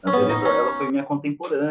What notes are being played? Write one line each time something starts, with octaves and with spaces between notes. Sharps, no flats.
C#4
B3
D#4
C#4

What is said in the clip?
A Tereza, ela foi minha contemporânea,